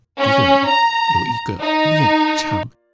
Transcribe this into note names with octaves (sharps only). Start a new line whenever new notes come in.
C#4
A#5
D#4